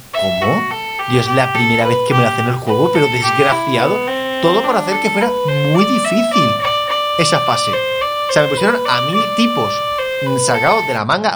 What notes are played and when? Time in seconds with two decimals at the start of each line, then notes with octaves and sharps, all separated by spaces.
0.14 E5
0.42 F#4
0.71 A4
0.99 G4
1.27 G4
1.55 A4
1.83 B4
2.11 G4
2.67 B4
2.95 A4
3.24 G4
3.52 E4
3.80 B3
4.08 C4
4.64 D4
4.92 A4
5.21 B4
5.48 C5
5.76 D5
6.05 E5
6.33 D5
6.61 D5
6.89 D5
7.73 C5
8.01 D5
8.29 C5
8.58 B4
8.85 D5
9.14 D5
9.98 C5
10.26 B4
10.54 A4